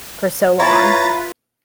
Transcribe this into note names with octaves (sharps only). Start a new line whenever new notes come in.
E4 F4 B4 C#5 A#5 A6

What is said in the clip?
for so long.